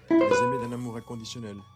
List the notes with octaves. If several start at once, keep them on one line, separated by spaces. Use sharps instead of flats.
E4
C5
B4